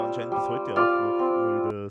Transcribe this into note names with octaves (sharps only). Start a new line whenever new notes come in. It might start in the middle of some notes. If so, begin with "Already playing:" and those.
Already playing: G3 C4 F4 C5
G3
F4 D5 F5
C4